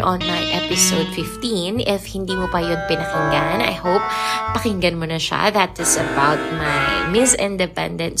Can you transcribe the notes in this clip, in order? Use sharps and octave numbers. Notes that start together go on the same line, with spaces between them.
D#4
F#3
B4
G3
C#4 E4 C#5
A3 A#5
F#5
A2 C3 A3 A#3 D#4 E4
D3 C#4 E5
E3 C#4
C#3 B3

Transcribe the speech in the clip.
on my episode 15. If hindi mo pa yun pinakinggan, I hope pakinggan mo na siya. That is about my Miss Independent